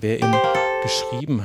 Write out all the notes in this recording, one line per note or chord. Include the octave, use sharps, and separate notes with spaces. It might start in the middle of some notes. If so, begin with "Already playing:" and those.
G4
C5
A#3
A4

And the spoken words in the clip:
wer ihn geschrieben